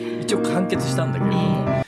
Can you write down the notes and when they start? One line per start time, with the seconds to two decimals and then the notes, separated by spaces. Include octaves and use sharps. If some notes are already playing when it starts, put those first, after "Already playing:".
Already playing: A#2 F#3 A#3 D#4
0.28 F#3 A#3 D#4
0.74 C3
1.20 D#3 G3
1.66 C3 D5 E5